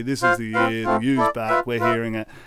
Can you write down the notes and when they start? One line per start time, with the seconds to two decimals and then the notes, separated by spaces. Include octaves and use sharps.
0.22 F4 C5 F5
0.54 C4 F4 B4 F5
0.85 A3 C4 F4
1.17 E4 A4 D5
1.48 F4 B4 E5
1.79 F4 B4 E5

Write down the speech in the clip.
This is the year the U's back. We're hearing it,